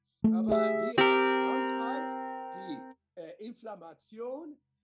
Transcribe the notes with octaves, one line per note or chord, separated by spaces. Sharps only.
A3
G4 G#4 E5
C4 G4 A#4